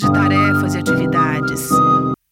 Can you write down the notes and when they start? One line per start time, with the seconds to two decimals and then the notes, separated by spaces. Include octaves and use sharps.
0.02 G1 G2 D3 D#6
0.13 F6
0.23 D#6
0.35 D#6
0.44 F6
0.86 C2 C3 D#3 G3 B3 F6
1.15 D#6
1.43 F6
1.70 F2 C3 D#3 G3 B3 D#6